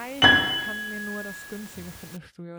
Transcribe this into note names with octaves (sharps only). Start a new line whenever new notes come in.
G#6 F#7